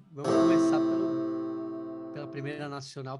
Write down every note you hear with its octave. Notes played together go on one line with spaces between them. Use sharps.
A2 C3